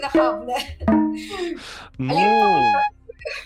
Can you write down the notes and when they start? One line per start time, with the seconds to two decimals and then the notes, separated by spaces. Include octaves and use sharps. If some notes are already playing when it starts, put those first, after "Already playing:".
0.15 E4 D#5
0.88 A3 D#4
2.15 G#5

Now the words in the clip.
нахабное. Ну...